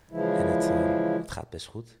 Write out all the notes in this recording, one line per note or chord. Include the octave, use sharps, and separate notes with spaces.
C#3 E3 F3 G#3 E4